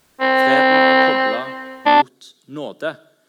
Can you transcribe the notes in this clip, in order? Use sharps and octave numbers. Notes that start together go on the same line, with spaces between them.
C4
D4